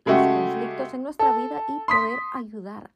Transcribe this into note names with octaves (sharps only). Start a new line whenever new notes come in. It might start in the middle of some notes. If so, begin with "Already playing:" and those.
C#3 G#3 A3 F#4 G4
A4
C6 D#6 B6